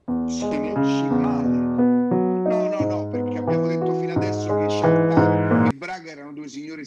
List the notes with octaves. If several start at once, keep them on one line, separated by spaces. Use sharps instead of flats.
E2
G#3
C#3
E2
B2
B3
F#3
D#4
G#2
B3
E3
F#4
G#2
G#3
E3
G#2
A#2